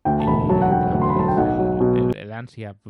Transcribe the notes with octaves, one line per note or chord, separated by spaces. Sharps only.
D2 G5
A5
E1 B5
F#3 A5
F#5
F#3 G5
D2
C6
B5
F#3 A5
G5
B1 F#5
F#3
B2